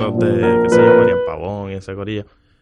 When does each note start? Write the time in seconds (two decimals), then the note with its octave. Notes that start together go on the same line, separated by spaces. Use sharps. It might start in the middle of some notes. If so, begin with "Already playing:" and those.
Already playing: A#1
0.15 A#2 F3
0.43 A#1 A#4
0.72 A#2 F3 B4
0.79 A#4
0.87 B4